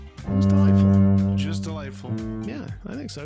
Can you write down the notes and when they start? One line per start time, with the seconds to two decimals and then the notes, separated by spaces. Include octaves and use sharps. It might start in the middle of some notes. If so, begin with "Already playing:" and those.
0.24 G2
2.06 A2